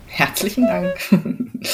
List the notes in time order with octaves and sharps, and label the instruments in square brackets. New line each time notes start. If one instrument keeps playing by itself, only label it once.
[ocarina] E5
D#5
C#5